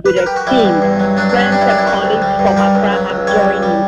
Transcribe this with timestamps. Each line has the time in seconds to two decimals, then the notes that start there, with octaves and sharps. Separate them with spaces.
0.06 B4
0.17 A#4
0.26 G4
0.36 F#4
0.47 G3 E4
0.65 E2
0.82 G2
0.99 F#3
1.17 F#3 D4
1.29 G2 D4
1.40 C#4
1.52 G3 D4
1.61 E4
1.69 F#2 D4
1.78 E4
1.87 G3 F#4
2.05 D2
2.22 G3
2.39 G2
2.47 G4
2.57 G3 A#4
2.75 C#2
2.92 F#3
3.10 C#2
3.27 G3 C#5
3.45 C#2
3.63 G3